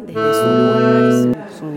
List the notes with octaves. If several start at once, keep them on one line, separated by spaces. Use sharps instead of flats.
A2 A3
B2
B2